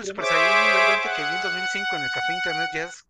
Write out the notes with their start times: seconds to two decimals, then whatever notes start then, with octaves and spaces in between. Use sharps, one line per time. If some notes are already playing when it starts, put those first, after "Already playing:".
0.19 G#4 C5 C#5 E5 D6
1.03 F#5